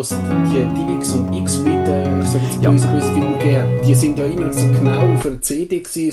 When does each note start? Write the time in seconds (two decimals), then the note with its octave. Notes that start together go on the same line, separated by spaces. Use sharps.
0.10 F#2 B3
0.31 E3 C#4
0.50 C#2 C#4
0.70 C#2
0.88 C#3
1.08 F#2
1.28 F#2
1.47 C#3
1.66 F#2 F#4
1.85 F#2
2.05 C#3
2.24 B2
2.44 B1
2.64 B2
2.82 F#2 F#4
3.02 F#2 G#4
3.21 C#3 C#5
3.40 B2 B4
3.60 B1
3.79 B2
3.99 C#2
4.18 C#2
4.37 C#3
4.56 B2 B4
4.76 B1
4.85 G#4
4.96 B2 F#4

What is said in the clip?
es die DivX und X-Wite, äh, ich sage jetzt Ja. böse, böse Filme gegeben hat, die sind ja immer so genau auf einer CD gewesen,